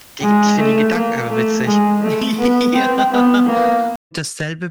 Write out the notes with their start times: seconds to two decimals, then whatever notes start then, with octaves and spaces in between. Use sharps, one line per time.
0.21 G#3
0.58 A3
0.93 A#3
1.29 A3
1.66 G#3
2.02 A3
2.38 B3
2.74 C4
3.11 B3
3.46 A#3